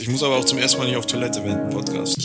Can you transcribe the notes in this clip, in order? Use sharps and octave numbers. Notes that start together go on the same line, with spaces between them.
G#3
C#4 F4 A#4 C#5
G#3
C#4 F4 A#4 C#5
G#2
D#3 G#3 C#4
G#2
D#3 G#3 C#4
C#3
F3 A#3 C#4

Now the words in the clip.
Ich muss aber auch zum ersten Mal nicht auf Toilette während dem Podcast.